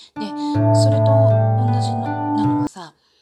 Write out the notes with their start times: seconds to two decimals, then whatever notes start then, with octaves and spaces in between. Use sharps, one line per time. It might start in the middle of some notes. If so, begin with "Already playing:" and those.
0.16 D4
0.54 A2
0.92 A2
1.30 G3
1.68 B3
2.06 D4
2.43 B2